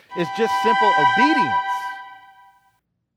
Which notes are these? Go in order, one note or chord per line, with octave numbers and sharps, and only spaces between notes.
G5 B5